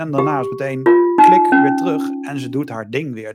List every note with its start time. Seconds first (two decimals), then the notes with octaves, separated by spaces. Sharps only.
0.18 G4
0.86 F4
1.18 D#4
1.52 C#4